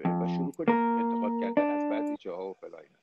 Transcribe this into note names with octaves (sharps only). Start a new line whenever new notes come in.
F2
A#3 A#4
D4